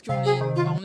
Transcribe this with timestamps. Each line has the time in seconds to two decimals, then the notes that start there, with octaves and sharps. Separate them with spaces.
0.09 C3 F5
0.25 G#4
0.41 D#3
0.56 F4